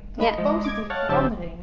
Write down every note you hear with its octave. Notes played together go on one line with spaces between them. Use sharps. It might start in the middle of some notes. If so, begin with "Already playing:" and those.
D#5 B5
F3 G#3
D6 G#6
C#5 F5 F#5 A5
A2 D3 F#3 G4 C5 C#5 E5 A5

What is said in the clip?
Een positieve verandering.